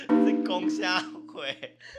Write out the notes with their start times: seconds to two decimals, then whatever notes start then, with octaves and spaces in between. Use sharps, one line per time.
0.09 A#3 D4 D#4 G4 B4
0.63 D#4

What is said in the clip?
这攻下回。